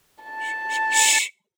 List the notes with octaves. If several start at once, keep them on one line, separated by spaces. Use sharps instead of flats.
A5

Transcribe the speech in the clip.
嘘嘘嘘，